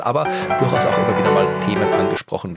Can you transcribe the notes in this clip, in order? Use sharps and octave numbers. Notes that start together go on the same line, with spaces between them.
F#3 G5
G1
E5 G5
F#2
G1 D5 F#5
F#2 B4 D5
F#2
B4
D3 F#4 A4
F#2
F#2
F#3 G4
A4
E4 G4